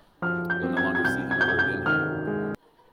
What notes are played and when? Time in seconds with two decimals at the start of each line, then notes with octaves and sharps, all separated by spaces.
0.22 F3 F6
0.50 G6
0.63 C4
0.77 G#6
0.95 G#6
1.04 C2 G6
1.31 G#6
1.41 G6
1.45 C3 G#6
1.59 G6
1.86 D#3 F6
2.27 G#3